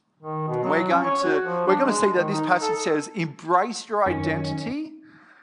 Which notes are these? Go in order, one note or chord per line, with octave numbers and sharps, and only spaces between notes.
D#3
B2
F#3
C#4
C#5
F#4
F3
D4
G#3
D#3
D#4
A4
F#2 D#3 C#4